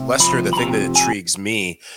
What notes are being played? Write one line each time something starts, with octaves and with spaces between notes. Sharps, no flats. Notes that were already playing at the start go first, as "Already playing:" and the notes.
Already playing: C3
F3 B5
B5
C3 A#5
G#5